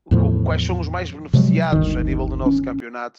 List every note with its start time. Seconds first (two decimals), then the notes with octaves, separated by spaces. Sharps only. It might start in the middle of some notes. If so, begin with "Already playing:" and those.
0.11 E2 A2 F3
1.33 C3 F3 F#3 G#3
1.72 G1 D2 D#3
2.46 C#4